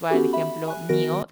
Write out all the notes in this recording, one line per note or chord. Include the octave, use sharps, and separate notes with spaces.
B3 C#4 F#4 G4 A4
E5 B5
G#5 F#6
D#3 B3 F#4 A#4 A#6 D7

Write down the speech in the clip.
voy a dar el ejemplo mío,